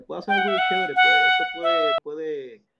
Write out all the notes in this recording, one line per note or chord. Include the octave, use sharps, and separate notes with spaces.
G5
F#5
E5
F#5
F#5
E5